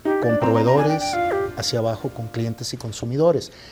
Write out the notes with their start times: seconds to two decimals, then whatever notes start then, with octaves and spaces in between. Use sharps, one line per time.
0.05 D#4 G4
0.23 D5
0.29 D4
0.41 C4 A#5
0.54 A#5
0.66 A#5
0.77 D4 G#5
0.89 G5
1.01 G5
1.13 F4 F5
1.32 G4